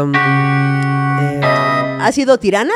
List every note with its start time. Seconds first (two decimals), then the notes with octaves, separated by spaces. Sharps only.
0.14 C#3 F#4 G4 F#5
1.43 B2 G3 D#5 E5 D#6